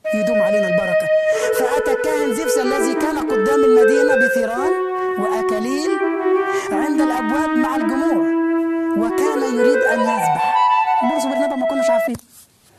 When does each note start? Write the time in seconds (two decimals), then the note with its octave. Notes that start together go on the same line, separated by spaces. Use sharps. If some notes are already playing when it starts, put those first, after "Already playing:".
0.05 D#5
1.34 A4
1.41 B4
1.48 A4
1.55 B4
1.62 A4
1.69 B4
1.76 A4
1.84 B4
1.91 A4
1.97 B4
2.05 A4
2.12 B4
2.18 A4
2.44 B4
2.53 A4
2.63 G4
2.79 E4
2.95 D#4
3.28 A4
3.80 C5
3.92 B4
4.08 C5
4.56 F#4
5.86 G4
6.02 E4
6.18 F#4
6.34 G4
6.71 D#4
6.93 D#4
7.71 D#4
7.79 E4
9.08 F#4
9.25 A4
9.35 B4
9.40 A4
9.57 B4
9.73 C5
9.89 D#5
9.97 B5
10.05 A5
10.17 G5
10.21 F#5
10.37 A5
10.54 B5
10.69 A5
10.86 F#5
10.97 F#5
11.02 E5
11.66 E5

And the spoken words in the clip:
يدوم علينا البركة. فأتى كاهن زفس الذي كان قدام المدينة بثيران وأكاليل عند الأبواب مع الجموع. وكان يريد أن يذبح بولس وبرنابا ما كناش عارفين.